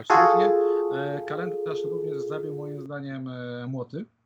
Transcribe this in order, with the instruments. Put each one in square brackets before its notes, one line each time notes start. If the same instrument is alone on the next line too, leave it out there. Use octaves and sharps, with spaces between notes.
[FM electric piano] F4 F#4 G#4 A4